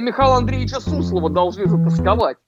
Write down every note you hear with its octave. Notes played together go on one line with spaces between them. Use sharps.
G1
F2
E3
E2